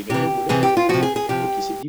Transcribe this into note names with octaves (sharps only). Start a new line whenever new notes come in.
C3 E3 G4
C3 E3 G#4
G4
F4
C3 F3 F#4
G#4
G#4
C3 F3 G4